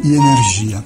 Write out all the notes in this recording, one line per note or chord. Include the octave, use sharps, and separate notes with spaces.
A#5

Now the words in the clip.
e energia.